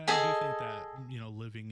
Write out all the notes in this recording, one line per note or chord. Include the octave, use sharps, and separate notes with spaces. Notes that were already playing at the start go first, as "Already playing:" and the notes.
G#4 A4 D#5 G#5